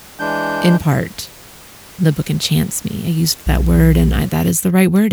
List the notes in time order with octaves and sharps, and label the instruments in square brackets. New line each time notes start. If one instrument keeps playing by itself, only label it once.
[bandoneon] E3 G#3 D4 G6
[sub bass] B1